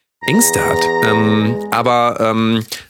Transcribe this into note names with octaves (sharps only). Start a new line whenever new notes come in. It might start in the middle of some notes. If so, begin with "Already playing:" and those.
E2 A#5
G#3